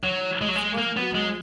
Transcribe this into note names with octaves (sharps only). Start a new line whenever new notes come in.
F#3
G#3
F#3
G#3
A#3
B3
G#3